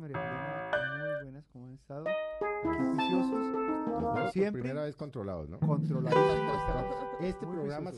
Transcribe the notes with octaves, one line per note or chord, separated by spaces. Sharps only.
A1
D5 F#6 G6
D#5
G#4
E4
C4
A5
C4
A4
A4
D#4
A#3
A#3
F5
D#3 F3 A3
G4 B4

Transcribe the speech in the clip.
María Juliana, muy buenas. ¿Cómo han estado? Aquí Pues, juiciosos. Los Como veo siempre, por primera vez controlados, ¿no? Controladísimos. Estamos este programa juiciosos.